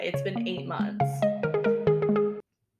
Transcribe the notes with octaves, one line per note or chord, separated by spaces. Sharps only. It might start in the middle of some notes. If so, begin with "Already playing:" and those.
C#3 C#5
A#3
C#3
G#3
C#3 F5
G#3 D#5
D#3 A#4
G#4
G#3 A#4
D#3 G#4
G#4
G#3
G#4